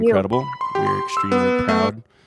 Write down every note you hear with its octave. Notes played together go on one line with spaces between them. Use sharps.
B5
C6
G4
C6
E6
B3
A3